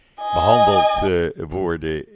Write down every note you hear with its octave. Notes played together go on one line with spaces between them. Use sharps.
D#5 G#5